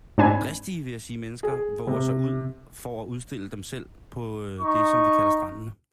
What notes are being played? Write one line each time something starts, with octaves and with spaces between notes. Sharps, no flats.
G#2 C4 D4 G#5 B5 G#6
G#4
C3
D#4 C#6